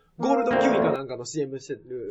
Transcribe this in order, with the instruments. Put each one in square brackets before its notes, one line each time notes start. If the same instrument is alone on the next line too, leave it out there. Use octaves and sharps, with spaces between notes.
[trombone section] A#3
[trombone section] A1 D2 [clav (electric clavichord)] A#3 C4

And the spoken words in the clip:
ゴールドキウイかなんかの CM してる。